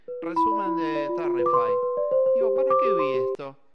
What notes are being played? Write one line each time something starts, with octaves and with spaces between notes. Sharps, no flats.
B4
E4
E4 B5
D5
E4
E4
D5
F4
F4
B4
D6
B4 C6
B4
B4
D5
C5
C5
G4
C5
C5 D6
G4
C5 C6
G4